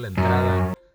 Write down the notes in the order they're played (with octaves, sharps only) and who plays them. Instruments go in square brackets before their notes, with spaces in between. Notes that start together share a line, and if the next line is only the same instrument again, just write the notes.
[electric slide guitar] F#2